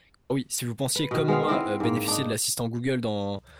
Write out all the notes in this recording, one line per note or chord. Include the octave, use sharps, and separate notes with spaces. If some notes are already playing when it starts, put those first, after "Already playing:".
B4
B2 D#3
G#3 B3 C4 F5
B3 C4 E4 A#4
G#2 A#3
D4 D#4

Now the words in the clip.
Oui, si vous pensiez comme moi euh, bénéficier de l'assistant Google dans,